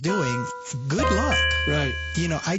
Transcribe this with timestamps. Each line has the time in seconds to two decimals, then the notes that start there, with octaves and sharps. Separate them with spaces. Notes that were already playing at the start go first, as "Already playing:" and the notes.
0.07 B4 F6
0.99 D#2 C5 D#5
1.31 G#6 D7 F#7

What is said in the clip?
doing good luck. Right. You know i